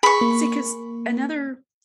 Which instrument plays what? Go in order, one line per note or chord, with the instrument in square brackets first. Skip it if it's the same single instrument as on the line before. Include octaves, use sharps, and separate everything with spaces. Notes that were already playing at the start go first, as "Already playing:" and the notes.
[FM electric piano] G#4 [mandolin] B5 C#6
[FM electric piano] A#3